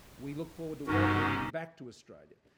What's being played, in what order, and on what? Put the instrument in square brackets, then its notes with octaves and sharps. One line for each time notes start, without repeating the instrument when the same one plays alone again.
[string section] G1 [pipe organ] G#2 C3 C#4 [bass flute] D#4 [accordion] F#4 A#4